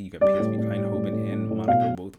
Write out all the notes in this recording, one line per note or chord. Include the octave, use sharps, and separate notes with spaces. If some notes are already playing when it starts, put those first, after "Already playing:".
G3 D5
A2
A2
G3
A2
A2
A2
A2
B2 F5